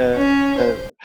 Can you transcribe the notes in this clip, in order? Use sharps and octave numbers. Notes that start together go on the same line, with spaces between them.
C#4
C5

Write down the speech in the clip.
äh, äh,